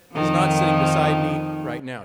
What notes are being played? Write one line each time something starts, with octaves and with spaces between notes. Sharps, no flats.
F2 D#3 F3